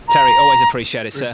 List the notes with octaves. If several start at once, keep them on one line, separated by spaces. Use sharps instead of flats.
A#5